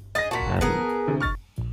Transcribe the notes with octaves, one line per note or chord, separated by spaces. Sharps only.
G#4 D#5 A6 A#6
A#2 F#4 A5 B6
B3 G#4 A#4
D2 C3
C#6 F6 A6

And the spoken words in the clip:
baru.